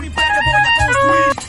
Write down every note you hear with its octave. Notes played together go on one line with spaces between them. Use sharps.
A#5
G#5
A#5
G#5
A#5
G#5
B4
C#5